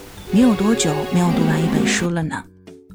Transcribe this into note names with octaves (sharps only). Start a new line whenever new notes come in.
F#4 G#4 C#5
G#3 A#3 C4 F#4 G4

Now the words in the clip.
你有多久没有读完一本书了呢？